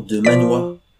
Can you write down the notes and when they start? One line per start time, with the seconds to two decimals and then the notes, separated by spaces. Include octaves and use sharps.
0.25 F3 D5 B6